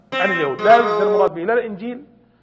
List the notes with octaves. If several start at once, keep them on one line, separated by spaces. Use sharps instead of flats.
C4
G#3
A#3
G#3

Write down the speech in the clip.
عن اليهود. لا ليس المراد به لا الإنجيل